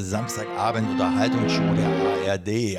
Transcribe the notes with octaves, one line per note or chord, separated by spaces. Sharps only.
F3 A#3
B3 C4 A5
E3 G#3
C#4 G4 A#4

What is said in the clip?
Samstagabend-Unterhaltungsshow der ARD,